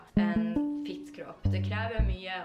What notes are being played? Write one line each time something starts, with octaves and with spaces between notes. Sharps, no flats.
G#3
A3
D4
G2
A#1